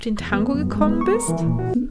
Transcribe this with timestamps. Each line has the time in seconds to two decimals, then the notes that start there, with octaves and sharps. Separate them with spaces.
0.20 E2
0.33 B3
0.54 F#2
0.72 G#3
0.87 B3
1.01 C#6
1.14 A#4
1.28 E3
1.45 A#2
1.59 F#4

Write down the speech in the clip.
den Tango gekommen bist?